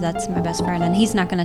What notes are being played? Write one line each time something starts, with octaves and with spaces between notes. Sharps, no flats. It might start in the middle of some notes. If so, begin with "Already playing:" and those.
Already playing: G3
A3 F5
G5
A#1
A5
A#1
A5
A#2 F5
A3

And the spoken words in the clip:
that's my best friend, and he's not gonna